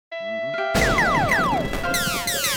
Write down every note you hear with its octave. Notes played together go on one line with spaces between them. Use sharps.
E5
G4 F5
C5 F5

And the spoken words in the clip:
hmm あ